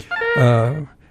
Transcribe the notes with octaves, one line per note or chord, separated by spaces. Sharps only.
F5
A5
A#4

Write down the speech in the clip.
Uh,